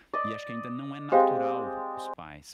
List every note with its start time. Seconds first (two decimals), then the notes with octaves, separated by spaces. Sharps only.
0.13 D5 D#5
1.12 G#3 C4 G4 C5 F5